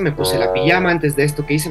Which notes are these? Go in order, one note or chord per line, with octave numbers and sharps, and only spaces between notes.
F#2